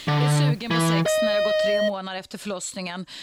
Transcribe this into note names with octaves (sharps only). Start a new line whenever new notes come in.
D3
E3
D#5